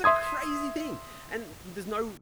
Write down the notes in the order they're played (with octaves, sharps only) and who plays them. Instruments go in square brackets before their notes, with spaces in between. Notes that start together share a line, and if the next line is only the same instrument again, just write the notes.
[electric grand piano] E5 C6 D#6 G#6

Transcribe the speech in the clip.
a crazy thing, and there's no.